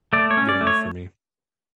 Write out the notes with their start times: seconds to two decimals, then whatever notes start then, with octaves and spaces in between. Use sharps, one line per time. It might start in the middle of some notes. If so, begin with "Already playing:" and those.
0.13 A3 D5
0.31 C#5
0.37 C#4
0.49 D5
0.61 A3
0.67 C#5